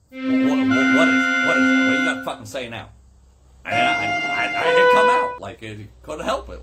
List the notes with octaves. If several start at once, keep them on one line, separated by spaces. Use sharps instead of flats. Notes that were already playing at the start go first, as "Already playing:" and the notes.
C4
F5 F#6
F5
B4